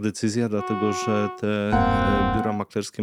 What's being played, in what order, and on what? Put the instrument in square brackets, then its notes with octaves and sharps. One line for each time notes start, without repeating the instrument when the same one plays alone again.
[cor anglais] F#4
[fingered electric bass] E1 G2 [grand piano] A#3 [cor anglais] C4 [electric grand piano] F#5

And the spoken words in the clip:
decyzja, dlatego że te e, biura maklerskie